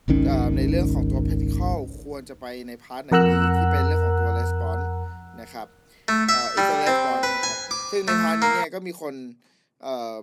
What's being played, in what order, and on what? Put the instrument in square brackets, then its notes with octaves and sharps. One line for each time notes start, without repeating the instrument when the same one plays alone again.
[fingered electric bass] G#1 C#2 D#3 C#4
[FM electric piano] F2 A#4 F#5 A#5 E6 F#6
[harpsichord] A3
E5
G3
C4
B4
G#5
D6
A3
A#3